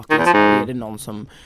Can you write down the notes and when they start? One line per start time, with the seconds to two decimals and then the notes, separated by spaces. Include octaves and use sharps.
0.10 D#3
0.18 E2
0.26 F3
0.34 G#2